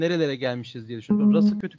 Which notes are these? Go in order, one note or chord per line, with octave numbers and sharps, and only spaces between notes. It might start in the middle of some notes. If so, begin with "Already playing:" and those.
G#3